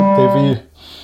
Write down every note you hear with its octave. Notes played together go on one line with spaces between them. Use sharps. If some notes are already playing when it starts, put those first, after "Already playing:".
Already playing: G3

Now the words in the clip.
teve,